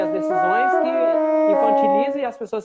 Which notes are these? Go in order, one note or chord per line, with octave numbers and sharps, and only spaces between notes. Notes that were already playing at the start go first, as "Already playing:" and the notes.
Already playing: D#4
F#4
E4
D#4
E4
D#4
C#4